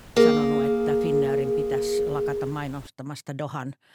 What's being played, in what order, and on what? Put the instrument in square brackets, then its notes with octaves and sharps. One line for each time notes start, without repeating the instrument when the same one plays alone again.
[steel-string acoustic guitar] A#3 [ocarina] G#4